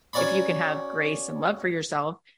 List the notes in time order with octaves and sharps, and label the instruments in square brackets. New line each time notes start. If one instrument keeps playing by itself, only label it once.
[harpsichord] C#4 F#4 D5 A#5 B5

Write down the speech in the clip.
if you can have grace and love for yourself,